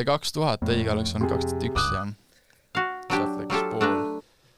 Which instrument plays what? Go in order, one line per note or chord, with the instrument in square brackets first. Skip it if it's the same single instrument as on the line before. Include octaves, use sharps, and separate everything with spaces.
[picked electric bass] F2 [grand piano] A2
[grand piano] C3 G#4
[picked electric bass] F#1 C#2 G2 [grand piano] D6 D#6 F#6
[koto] F#4 F5
F#3 D4 G4
F#3 F4 G4 A4
A3 D4 B4 A#5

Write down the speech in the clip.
kaks tuhat, õige oleks olnud kaks tuhat üks ja sealt läks pool